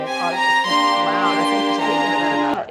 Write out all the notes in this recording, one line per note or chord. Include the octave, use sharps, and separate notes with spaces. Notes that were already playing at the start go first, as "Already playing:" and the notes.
Already playing: C4 G4
G#5
A#5
A#3 D4 G4 C6
C6
D4 F4 G#4 A#5